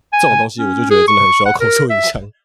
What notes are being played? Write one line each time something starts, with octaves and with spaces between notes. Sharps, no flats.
G#5
C#4
G#4
C#6
F#5
A#4
E5